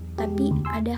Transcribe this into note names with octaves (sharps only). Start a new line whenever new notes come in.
G#3 G4
D2
G#5 C6 E6